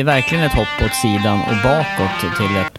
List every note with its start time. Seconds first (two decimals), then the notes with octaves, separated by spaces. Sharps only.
0.12 D4
0.34 C4
0.56 D4
0.79 D4
0.87 C4
1.18 C4
1.48 A#3
1.80 G3
1.99 D#3
2.09 F3
2.32 F3
2.40 D#3